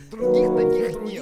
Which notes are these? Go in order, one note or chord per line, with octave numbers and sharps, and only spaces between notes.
D#3 F#3 A#3 B4
A#4